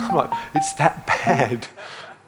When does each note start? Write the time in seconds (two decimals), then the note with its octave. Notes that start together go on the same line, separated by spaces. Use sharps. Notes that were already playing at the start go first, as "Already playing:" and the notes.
Already playing: A#3
0.10 G5
0.32 A#5
0.56 G5
1.27 A#3 G4 F5